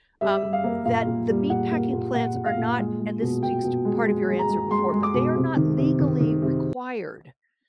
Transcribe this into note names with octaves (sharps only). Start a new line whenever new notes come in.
G3 E5
G3
F5
A#3
A#2 F5
A#2
G3
A#2 F#5
A#3
A#2
A#2 F#5
A#2
F5
A#2
G#3
G#3
B2
B2 G5
B2
G#3
G#3
G#3
A#5
G#3
G#3 C6
G#3
D6
B2
C3
D#3
C3
D#3
D#3
C3